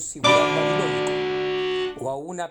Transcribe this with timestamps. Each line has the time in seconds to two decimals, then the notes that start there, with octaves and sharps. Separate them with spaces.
0.24 D4 F#4 C5 D5 B5 D6